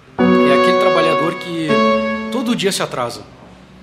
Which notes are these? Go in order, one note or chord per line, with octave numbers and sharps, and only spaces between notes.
F#3 B3 C#5
A3 C#5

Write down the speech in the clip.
É aquele trabalhador que todo dia se atrasa.